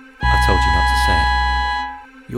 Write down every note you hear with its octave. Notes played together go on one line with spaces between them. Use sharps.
B1 G#5 B5